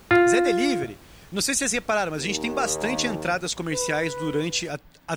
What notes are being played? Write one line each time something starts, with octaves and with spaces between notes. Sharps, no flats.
F4
D#2
B4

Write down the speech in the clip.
Zé Delivery. Não sei se vocês repararam, mas a gente tem bastante entradas comerciais durante a, a